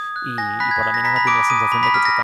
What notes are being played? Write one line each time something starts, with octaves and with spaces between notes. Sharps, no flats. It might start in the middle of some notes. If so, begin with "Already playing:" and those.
Already playing: D#6 G#6
F#6
G#5 A#6
B5 F#6 B6
G#6
D#6
A#6
A#5 B5 B6
B5 B6
D6 D#6 D7
D#6 D#7
B5
B5 B6
B5 F6 B6
A#6